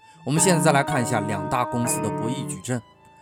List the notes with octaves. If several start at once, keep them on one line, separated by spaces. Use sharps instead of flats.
D3 F3 D#4 G#4 A5 A#5
D3 F#4 C#5 F#5
D3 E3 F#3 A4 D#7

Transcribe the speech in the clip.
我们现在再来看一下两大公司的博弈矩阵。